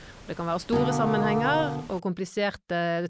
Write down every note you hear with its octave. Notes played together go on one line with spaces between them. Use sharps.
B2 D3 A#3